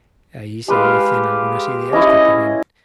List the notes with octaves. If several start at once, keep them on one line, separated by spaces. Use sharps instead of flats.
G#3 G4 B4 F5
C#4 E4 D#5